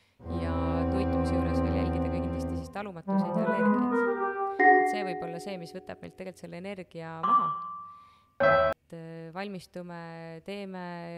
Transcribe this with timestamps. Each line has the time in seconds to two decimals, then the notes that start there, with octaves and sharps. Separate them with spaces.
0.23 E2 C4
3.08 G3
3.19 F3
3.34 A3
3.46 B4
3.60 G#3
3.73 B3
3.91 A#4
4.06 G4
4.18 G4
4.59 D4 F#4 G#4 F#5 A#6 C7
7.23 C6 D6
8.40 D#2 C#5 E5